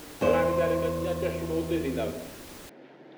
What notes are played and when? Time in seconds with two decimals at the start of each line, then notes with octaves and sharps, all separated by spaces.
0.21 E2 C5